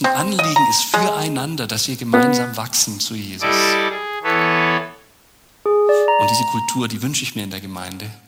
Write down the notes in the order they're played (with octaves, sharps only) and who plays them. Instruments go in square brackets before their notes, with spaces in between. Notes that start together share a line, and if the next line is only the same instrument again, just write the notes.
[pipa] C4
D#5
A#5
G#3
[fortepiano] B3
[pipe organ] G3 E4 A4 D5 D#5 D6
G#4
E3 B3 A4 B4 C#5
[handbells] G#4
D5
A#5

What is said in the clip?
ein Anliegen ist füreinander, dass wir gemeinsam wachsen zu Jesus. Und diese Kultur, die wünsche ich mir in der Gemeinde